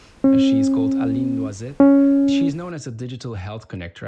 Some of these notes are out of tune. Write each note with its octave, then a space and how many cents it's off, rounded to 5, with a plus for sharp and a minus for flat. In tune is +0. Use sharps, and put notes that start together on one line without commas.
C#4 -45
C#4 +5